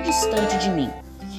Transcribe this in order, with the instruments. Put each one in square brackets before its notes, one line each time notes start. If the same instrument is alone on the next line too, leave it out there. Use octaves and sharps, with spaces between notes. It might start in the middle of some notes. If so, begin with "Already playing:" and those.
Already playing: [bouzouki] A3 C4
[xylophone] A5
A4
[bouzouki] A#3 D4 [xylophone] D#5
[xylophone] F#5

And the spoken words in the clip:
distante de mim.